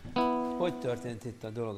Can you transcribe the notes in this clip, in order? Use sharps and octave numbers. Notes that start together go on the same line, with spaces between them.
B3 E4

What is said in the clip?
Hogy történt itt a dolog?